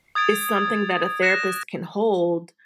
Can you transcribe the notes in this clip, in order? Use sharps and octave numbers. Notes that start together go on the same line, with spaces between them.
D#6 G#6 A6 D7
F#6 A#6 E7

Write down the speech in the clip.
is something that a therapist can hold